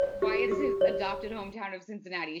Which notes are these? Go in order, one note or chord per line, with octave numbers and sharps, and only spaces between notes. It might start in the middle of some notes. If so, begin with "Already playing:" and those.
Already playing: C#5
G4
G4
C#5